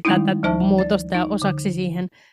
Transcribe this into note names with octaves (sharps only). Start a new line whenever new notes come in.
D#3 G3 G#3 C#4 D#4 E4
D2 F3 D#4 C5 E5 A5
D5 A6
D#4
D3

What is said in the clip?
tätä muutosta ja osaksi siihen